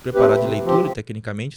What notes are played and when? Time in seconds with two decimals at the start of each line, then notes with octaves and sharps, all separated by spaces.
0.14 A3 C4 G4 B4
0.39 C3
0.64 F3 C4 G4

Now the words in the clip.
preparar de leitura, e tecnicamente,